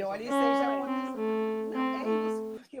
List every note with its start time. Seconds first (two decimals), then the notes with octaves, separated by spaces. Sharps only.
0.28 C#4
0.87 C4
1.16 A3
1.75 C4
2.05 A3